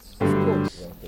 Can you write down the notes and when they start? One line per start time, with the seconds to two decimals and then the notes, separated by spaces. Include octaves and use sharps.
0.20 G2 D3 F#3 A3 G4